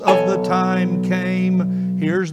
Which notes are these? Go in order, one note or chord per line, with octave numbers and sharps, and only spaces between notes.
B1 A4 C#5 G#5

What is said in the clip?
of the time came, here's